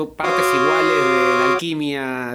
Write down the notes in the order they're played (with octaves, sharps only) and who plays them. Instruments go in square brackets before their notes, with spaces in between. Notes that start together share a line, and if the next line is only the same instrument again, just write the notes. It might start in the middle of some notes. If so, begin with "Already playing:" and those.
[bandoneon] F#4 C#5 F5 C6 D6 D#6